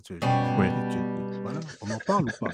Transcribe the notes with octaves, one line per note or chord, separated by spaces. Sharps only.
B2 G3 C#4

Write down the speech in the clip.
Je vais te demander. Voilà, on en parle ou pas?